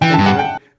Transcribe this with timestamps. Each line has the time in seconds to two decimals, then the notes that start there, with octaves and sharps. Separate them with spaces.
0.02 E3 G5
0.14 G2 A5
0.26 F#5
0.39 G5